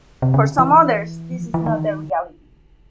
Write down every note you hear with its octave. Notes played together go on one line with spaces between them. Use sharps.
C3
C#3
E3
F3
E3
E3
D#3